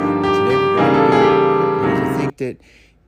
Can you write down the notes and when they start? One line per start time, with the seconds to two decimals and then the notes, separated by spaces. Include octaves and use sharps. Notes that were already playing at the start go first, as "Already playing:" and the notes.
Already playing: G2 D3 F3 A#3 D#4 G4
0.23 G4
0.50 G4
0.76 C#3 E3 G3 A#3 D#4 G#4
0.94 A4
1.12 G#4
1.22 G4
1.29 G#4
1.82 C#2 C3 D#3 F#3